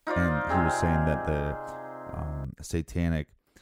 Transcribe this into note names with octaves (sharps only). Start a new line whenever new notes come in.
D#4 F4 C5 D5
C3 C4 G#4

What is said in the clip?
And he was saying that the um, satanic